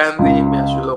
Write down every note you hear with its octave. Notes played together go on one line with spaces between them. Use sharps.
C#2 C#3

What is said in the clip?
Andy me ayudó